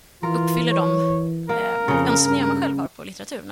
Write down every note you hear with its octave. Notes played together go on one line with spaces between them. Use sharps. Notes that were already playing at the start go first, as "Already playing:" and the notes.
E3 F4 A#4
C#5
A#3 A#4
F2 C#3 C#4
G2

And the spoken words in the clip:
uppfyller de eh, önskningar man själv har på litteraturen.